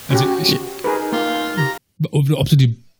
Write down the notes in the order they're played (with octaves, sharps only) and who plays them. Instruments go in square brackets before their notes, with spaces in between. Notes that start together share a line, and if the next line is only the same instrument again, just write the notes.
[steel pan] C#4 G4 [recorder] F#4
[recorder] D#4 [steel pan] G#4 A#4 B4
[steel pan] A#3 [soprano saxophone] F4
[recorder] G4 [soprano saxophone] A#5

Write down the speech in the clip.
Also ich, ob, ob du dir